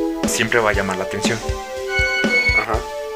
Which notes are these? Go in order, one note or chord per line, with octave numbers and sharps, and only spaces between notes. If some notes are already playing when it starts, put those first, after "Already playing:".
F#6 C#7
B4 C#7